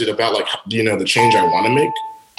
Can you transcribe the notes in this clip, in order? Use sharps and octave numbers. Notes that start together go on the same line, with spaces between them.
A5